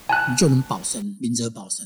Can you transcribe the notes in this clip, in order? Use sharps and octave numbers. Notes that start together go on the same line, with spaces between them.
G#5 A5 F#6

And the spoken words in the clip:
你就能保身，明哲保身。